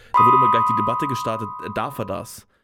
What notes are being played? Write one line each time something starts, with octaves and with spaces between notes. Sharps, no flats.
B5 C6 D#6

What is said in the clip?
Da wurde immer gleich die Debatte gestartet, äh, darf er das?